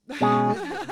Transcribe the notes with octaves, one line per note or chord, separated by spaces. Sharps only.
B2 G#3 C#4 G#4